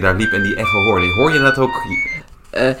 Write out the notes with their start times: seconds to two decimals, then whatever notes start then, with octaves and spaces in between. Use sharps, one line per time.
0.22 G6
0.63 D6
0.96 D6
1.30 F#6
1.65 A#5
1.90 C#7
2.06 C7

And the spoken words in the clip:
daar liep en die echo hoorde? Hoor je dat ook? Uh,